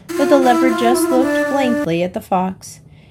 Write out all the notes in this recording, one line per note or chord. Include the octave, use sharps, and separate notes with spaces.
E4
F4
E4
F4
E4
F4
E4
D4
D4